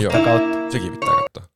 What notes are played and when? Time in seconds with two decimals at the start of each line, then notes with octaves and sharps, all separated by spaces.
0.10 A#3 E4
1.02 C#5